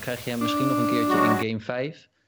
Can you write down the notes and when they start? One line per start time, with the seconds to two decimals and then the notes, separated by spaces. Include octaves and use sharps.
0.41 D4
1.09 F#3 G#3 F#4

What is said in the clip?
krijg je hem misschien nog een keertje in game 5.